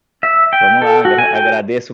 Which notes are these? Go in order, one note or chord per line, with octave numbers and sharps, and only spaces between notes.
E5
G5
A4
F#4
G#5
G5